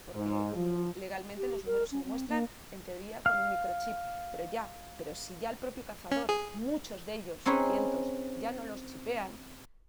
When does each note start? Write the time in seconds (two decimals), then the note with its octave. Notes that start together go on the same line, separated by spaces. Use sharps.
0.14 G#2
0.55 F3
1.37 G4
1.66 A#4
1.92 C#4
2.05 C4
2.28 A#3
3.26 F5 F6
6.11 C#4
6.29 G#4
7.46 C4 C#4 D#4 G#4 B4 C#5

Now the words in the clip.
Porque mm, legalmente los números se demuestran, en teoría, con un microchip. Pero ya, pero si ya el propio cazador, muchos de ellos, cientos, ya no los chipean,